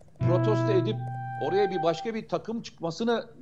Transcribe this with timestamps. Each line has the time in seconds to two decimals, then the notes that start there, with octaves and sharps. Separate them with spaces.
0.21 B2 F3 E4
0.94 G5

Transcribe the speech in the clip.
protesto edip oraya bir başka bir takım çıkmasını